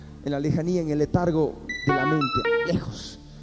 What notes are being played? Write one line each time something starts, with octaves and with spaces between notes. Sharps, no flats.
B6
F#4
E6
A#4